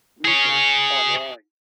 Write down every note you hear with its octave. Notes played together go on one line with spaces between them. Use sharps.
G#4 C#5